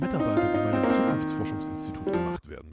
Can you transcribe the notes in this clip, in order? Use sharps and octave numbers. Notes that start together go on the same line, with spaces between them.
C4
D#4
F4
D#4
C4
A#3
C4
D#3
G3
F3